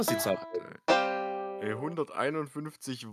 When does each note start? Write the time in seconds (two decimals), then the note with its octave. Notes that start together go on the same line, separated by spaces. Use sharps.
0.08 E4
0.88 G3 C4 G4 C5 F5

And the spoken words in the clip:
was die Zahl ey. ey, 151